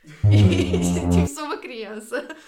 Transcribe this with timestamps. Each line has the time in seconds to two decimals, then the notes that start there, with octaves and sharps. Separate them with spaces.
0.23 G#2
0.43 F#2
0.62 F2
0.81 F2
1.01 F2